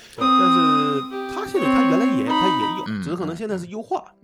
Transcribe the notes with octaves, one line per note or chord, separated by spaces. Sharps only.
C4 D#6
G4
C4 C#5
D#4 B5